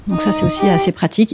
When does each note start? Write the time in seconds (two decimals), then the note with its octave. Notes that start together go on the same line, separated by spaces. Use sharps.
0.11 D#4
0.58 G4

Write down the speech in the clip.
Donc, ça, c'est aussi assez pratique.